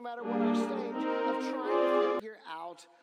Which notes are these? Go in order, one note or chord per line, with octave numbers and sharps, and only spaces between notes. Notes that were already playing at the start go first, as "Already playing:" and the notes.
G3 A#3 D4 G#4
C4 D#4 A#4
C4 F4 G#4 D5